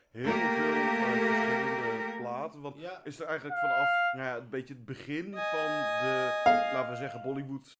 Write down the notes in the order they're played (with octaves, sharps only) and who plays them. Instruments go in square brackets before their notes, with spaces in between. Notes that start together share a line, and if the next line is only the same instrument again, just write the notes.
[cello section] A3 A#3 G4 A#4
[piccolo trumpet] F5
[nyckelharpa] D#5 G#5
[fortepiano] F5